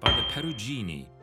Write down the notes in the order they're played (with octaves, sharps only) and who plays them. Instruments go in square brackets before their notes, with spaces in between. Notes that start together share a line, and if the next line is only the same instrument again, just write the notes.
[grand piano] G7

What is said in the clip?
by the Perugini